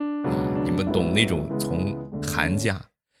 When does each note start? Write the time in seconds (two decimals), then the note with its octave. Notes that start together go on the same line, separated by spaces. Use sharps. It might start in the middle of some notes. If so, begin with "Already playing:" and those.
Already playing: D4
0.24 C#2 B2 F#3
0.55 D4
0.80 D4
0.86 A1 G#2 F#3 B3 E4
1.49 C#2 C#3 E3 G#3 B3
2.12 E1 D2 D3
2.37 D4
2.44 C#4